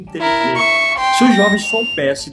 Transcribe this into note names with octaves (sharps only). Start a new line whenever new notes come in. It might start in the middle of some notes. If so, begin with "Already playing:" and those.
E4 A#4
E5 C#6
G5 C6
A#6
F7